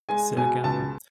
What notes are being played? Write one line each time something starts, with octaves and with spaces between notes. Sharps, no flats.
G#3 G#5
B2 G#5
C#2 A5